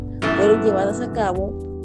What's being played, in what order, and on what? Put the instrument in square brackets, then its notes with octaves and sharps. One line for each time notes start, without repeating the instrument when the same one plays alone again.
[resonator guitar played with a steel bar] F#2 C3 E3 A3